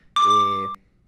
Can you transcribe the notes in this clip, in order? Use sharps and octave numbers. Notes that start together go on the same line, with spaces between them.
D6